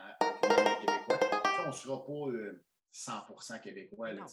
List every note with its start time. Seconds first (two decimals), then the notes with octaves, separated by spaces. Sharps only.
0.21 A#4
0.43 C5
0.50 A#4
0.58 C5
0.66 A#4
0.88 A#4
1.10 C5
1.21 C5
1.32 G#4
1.45 G4